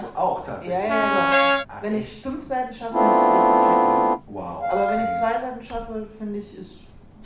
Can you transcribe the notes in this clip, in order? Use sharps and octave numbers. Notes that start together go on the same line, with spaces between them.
C#4
C#5 F5
A3 B3 C4 D4 E4 F4
F5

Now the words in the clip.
du auch tatsächlich ja, ja, die Seiten? Ah, wenn ich fünf Seiten schaffe, bin ich richtig happy. Wow. Aber okay. wenn ich zwei Seiten schaffe, finde ich, ist